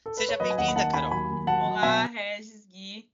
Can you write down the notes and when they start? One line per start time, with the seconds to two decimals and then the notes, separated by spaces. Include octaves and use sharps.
0.06 A4
0.17 B4
0.29 C#5
0.40 F#3 B4 D#5
0.50 G#5
0.58 D#2 D#5 F#5
0.68 B5
0.75 D#2 F#5 A5
0.93 D#2 G#5 B5
1.11 F#3 G#5 B5
1.29 D#2
1.47 F#3 F#5 A5
1.65 F#3
1.83 B2 E5 G#5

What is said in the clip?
Seja bem-vinda, Carol. Olá, Regis, Gui.